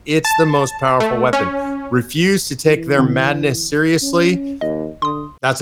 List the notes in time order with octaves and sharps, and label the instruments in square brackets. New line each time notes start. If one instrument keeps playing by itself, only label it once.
[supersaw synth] A5
A3
C#4
[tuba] E3
[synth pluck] D3 C4
[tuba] C#4
[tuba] D#2 [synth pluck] D#5
[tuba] D3 [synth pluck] C6 D#6